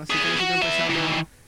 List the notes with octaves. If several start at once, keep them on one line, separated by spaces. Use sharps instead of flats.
B3 G#4
F#4
B3 E5
D#3 E3